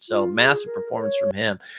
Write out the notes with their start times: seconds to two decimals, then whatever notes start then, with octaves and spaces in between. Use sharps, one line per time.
0.09 F4
0.37 G#4
0.66 A#4
0.95 C#5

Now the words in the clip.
So massive performance from him.